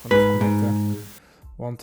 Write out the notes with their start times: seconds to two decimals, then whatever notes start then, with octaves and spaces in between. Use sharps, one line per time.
0.11 G#2 B4
0.41 G#2